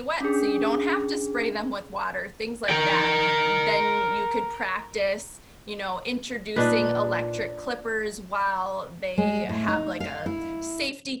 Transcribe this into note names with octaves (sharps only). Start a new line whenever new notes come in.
C#4 D4 G#4
A#4 G5
A#2 D4 D#4 B4
G#3
A2
D#4
F5
E4